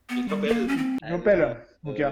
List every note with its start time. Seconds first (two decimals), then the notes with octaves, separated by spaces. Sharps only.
0.09 B3
0.28 G3
0.48 A#3
0.68 C#4
0.77 C4